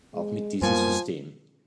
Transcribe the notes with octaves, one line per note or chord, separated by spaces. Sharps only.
G#3
F#2 F3 G3 A#3 B3 G#5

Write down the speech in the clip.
auch mit diesem System,